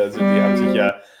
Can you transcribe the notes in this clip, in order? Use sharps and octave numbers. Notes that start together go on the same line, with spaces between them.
G3 B3
B3
F#4
C5